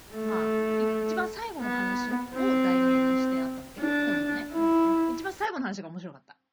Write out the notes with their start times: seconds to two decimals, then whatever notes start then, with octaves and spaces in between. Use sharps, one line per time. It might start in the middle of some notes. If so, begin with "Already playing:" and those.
0.15 A3
1.61 B3
2.34 C4
3.80 D4
4.52 E4